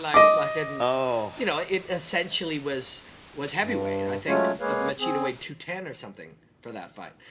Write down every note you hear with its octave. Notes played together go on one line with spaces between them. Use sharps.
D#5 D6
G2
F#3 G#3 A3 C#4 F4 C#5
G#3 A#3 G#4 B4 C#5 F5
C4 G#4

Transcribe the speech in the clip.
Or like fucking. Oh. You know, it essentially was was heavyweight. I think uh, Machida weighed two ten or something for that fight.